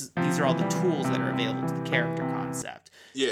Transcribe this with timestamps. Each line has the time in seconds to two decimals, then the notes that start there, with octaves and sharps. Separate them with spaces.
0.17 C3 F3
0.46 E3
0.61 G3
0.76 E3
1.04 C3
1.33 C3
1.63 E3
1.92 E3
2.21 C3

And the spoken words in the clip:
is these are all the tools that are available to the character concept Yeah.